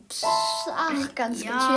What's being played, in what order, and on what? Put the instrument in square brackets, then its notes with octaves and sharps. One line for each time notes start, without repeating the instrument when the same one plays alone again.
[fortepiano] E5 A5 B5 C6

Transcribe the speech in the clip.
Pss, ach, ganz Ja.